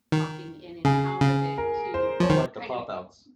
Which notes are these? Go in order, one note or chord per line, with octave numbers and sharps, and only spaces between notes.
D#3
C#3 G#4
C#3
A#4
C5
F3 C#5
D#3 C5